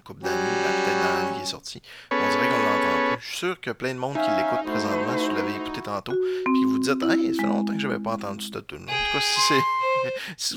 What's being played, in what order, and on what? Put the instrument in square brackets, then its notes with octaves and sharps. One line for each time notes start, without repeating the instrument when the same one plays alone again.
[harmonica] F#3 G3 C#4
[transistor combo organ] B3 C#4 G#4 A4 B4 C#5
[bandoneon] C#4 F5 G#5 [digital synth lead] D#4 [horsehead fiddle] E5
[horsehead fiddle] A3 C5 [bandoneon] E4 F#4
[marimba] F#4
C4
E4
G#3
[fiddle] G#4 G5
[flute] C6
[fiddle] C5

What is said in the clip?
couple d'années, ou ben peut-être dans l'année qui est sortie. On dirait qu'on l'entend plus. Je suis sûr a plein de monde qui l'écoute présentement, si vous l'avez écouté tantôt, puis vous dites Hey, ça fait longtemps que je n'avais pas entendu cette tune là En tout cas, si c'est. si